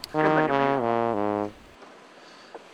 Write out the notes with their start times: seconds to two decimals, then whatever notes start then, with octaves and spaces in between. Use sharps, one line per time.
0.15 D#3
0.48 C#3
0.81 A#2
1.14 G#2